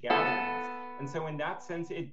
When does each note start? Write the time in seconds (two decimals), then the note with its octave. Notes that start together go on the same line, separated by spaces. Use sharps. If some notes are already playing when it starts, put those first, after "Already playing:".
0.10 B3 A4